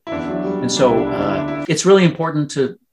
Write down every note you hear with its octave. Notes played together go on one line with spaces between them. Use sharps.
E4
E2 D4
F#3
G3
B2
C2 D4
E4
G3 D4
D2 E4
D4
D3 E4
C4 D4
E4